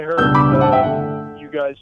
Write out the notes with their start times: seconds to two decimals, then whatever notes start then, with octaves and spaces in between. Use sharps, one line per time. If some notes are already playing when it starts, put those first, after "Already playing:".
0.18 C#2 B2 G3 B3 D4 E6 G6
0.35 B5 D6
0.50 A1 G2 E3
0.61 F#5 A5
0.72 E5 G5
0.83 F#5
0.86 D3 A3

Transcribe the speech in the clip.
heard um, you guys